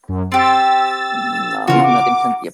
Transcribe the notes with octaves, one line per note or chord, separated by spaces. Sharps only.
F#2
C4 G4 E6 A6
C#3 E3 F4 F#4 A#4
D6